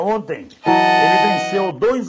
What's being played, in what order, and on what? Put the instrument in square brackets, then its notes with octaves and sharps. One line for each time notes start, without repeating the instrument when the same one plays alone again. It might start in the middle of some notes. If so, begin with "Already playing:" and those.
[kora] E3 F#3 [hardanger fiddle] D#5 F#5 [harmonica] A5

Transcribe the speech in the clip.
ontem, ele venceu 2